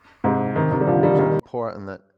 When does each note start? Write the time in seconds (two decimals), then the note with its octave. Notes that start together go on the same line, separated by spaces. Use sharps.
0.24 G#2 C3
0.55 C3 D#3
0.71 C3 D#3
0.81 G3
0.87 D3 F3
1.03 D#3 G3
1.19 D#3 G3